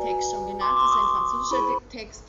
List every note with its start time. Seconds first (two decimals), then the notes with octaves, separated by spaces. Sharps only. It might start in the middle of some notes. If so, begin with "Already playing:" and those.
Already playing: F#4 B4 D5 G#5 A#5
0.61 C6 D6
0.76 C6 D6
0.91 C#6 D#6
1.51 E4 G#4 C5 B5 C#6